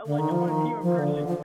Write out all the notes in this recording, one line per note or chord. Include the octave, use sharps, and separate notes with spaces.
D3
D#3
F3
D#3
F3
D3
F3